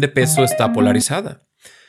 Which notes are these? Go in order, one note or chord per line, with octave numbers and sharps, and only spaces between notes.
D#3
F5
D#5
A#3
B3